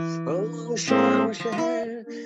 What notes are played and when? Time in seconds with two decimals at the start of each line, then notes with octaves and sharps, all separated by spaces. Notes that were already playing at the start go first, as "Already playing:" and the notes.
Already playing: E3
0.87 A2 F3 G#3 C4
1.40 F3
1.52 F4
1.58 E4